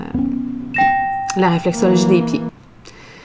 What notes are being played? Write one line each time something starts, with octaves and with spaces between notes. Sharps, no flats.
B3 C#4
G5 A#6 E7
E3 A#3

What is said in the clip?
la, réflexologie des pieds.